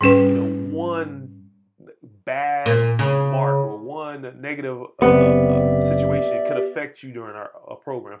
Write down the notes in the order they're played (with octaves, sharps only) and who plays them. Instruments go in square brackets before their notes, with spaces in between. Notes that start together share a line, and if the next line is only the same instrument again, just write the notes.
[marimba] G#2 G3 C#4 B4
[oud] A#2
C#3
[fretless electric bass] F#1 C3 [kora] B3 [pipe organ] G4 D5 E5